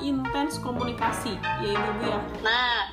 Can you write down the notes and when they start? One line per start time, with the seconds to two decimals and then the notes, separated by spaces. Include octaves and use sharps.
0.25 A#4
0.76 E2 D6
1.02 D#3 F#3 A3
1.43 D#5 A5 D#6 G6
1.75 G#3 B3 F#4 G#4 A#4
2.02 A#1 A#2 G#3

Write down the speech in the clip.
intens komunikasi, ya ibu-ibu ya. Nah